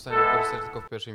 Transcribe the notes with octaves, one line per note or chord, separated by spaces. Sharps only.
G#3 B3 E4 A4